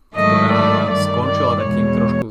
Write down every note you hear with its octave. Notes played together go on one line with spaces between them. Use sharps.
G#2 D#3 F#3 A3 D#5
D5
G2 D#3 G3 D5
D5
E2 B2 G#3 C#5